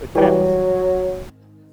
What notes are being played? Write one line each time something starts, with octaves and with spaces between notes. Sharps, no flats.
E3 F#3 G3